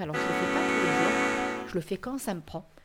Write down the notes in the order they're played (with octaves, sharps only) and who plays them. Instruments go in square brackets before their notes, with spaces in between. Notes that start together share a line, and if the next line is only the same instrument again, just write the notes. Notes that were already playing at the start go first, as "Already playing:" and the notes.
[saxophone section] F#2 A2 F#3 B3 C#4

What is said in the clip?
Alors je ne le fais pas tous les jours, je le fais quand ça me prend.